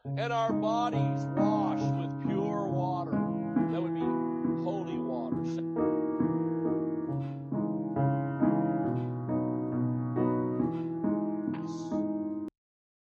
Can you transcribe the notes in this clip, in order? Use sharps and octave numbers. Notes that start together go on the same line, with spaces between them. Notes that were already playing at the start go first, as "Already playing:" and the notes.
C#3
G#3 D#4
C#3
G#3 D#4
C#3
E3 G#3
C#3
E3 G#3
E3
B3 F#4
E3
B3 F#4
E3
A#3 D#4 F#4
E3
A#3 D#4 F#4
C#3
E3 G#3 D#4
C#3
E3 G#3 D#4
B2
F#3 B3 D#4 F#4
B2
F#3 B3 D#4 F#4
E3
G#3 D#4
E3
G#3 D#4